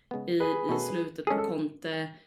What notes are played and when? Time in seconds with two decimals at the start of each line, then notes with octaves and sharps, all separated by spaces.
0.11 C#3 G#3 B3
0.40 G#4 B4
0.69 B2 A3 C#4 F#4 A4
1.27 G#4 A4
1.30 G#3 C#4
1.38 A4